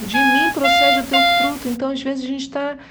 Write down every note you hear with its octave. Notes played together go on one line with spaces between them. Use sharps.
G#5
F5
F5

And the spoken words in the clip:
De mim procede o teu fruto. Então, às vezes, a gente está